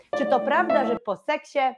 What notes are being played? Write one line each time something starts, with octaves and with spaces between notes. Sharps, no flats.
A2 D5
A2
A3
A3 E5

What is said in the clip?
Czy to prawda, że po seksie